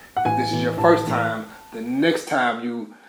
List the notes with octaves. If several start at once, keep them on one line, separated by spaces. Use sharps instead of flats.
F#5
A1 G#5
A2 E3
A1 A5
A2 E3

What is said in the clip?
If this is your first time, the next time you